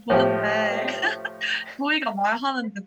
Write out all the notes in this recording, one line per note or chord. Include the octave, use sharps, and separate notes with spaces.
A2 F3 G4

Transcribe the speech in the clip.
보는데, 네. 저희가 말하는데